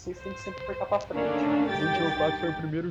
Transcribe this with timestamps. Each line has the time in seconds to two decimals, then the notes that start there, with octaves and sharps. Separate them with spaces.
0.16 C5
1.10 D3 D#3 A3 A#3 C#4 D4
1.69 G2 D#3 G4 G5 A6